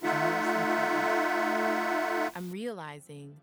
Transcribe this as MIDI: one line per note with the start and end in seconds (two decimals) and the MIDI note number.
0.03 2.28 57
0.03 2.28 63
0.03 2.28 65
0.03 2.28 76
0.03 2.28 78